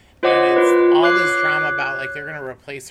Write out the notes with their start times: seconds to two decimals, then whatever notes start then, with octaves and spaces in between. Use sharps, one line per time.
0.23 F4 C5 C#5 D#5 F#5 D6
0.56 F4 B4
1.02 C#5 D6 F#6 C7